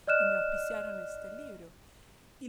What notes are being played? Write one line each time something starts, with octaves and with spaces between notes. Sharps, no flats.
D5 D#5 F6 F#6 E7